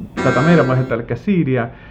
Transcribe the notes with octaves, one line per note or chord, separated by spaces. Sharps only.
F#2 C3 G3 A3 B3 C4 E4 F#4